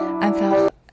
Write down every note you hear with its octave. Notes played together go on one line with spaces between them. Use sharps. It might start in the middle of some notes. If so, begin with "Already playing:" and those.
Already playing: F#3 D4 E4
G3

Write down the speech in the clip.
einfach